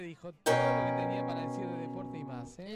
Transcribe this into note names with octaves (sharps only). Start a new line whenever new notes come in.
B2 C#4 A#4 B4 G5